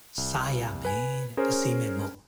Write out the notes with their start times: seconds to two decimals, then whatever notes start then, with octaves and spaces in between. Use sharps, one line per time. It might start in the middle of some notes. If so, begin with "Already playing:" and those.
0.18 C2
0.85 B4 G#5
1.37 C#4 G#4 A#4 C5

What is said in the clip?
စားရမယ်တဲ့တဆေးမဲ့မုံ